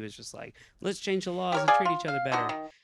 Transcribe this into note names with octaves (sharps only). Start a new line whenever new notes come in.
G4 A#4 C#5
G#4 D5 F5 G#5
F4
F5
D3 D#4 F#4 D#5
D#3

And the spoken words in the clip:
was just like, let's change the laws and treat each other better.